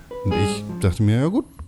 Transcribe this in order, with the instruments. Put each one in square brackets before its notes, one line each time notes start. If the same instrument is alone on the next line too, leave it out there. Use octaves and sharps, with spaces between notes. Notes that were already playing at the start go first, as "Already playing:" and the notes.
[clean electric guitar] B4
[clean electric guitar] G3 [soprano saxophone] G#4
[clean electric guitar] G#2
F3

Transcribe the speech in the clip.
Und ich dachte mir, ja gut,